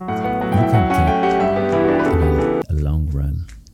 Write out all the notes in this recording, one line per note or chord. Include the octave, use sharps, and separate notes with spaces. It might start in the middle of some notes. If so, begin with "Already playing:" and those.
Already playing: F#3
A2 F#5
B3 F#5
F#3 F#5
G5
E4
G5
F#3 F#5
C#4 F#5
A3 G5
G4 F#5
G2 E5
B3 G4
E3 E4
D4 F#4
G4 B4
C#3 A4
B3 G4
E3 A4